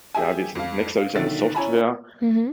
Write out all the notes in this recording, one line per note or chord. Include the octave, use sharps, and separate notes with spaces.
G4 G#4 E5 G#5
F2 F5
F5
B1 D3 D#3 E5 A6
C#4 E4 C#5 G#5 A#5 B5